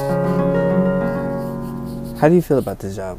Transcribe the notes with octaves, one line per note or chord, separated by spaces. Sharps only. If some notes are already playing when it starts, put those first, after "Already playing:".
Already playing: C#3 D#4 G#4
F3
F#2
C#4
A#4
F#3
A#4
A#2
C#4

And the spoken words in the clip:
Sure. How do you feel about this job?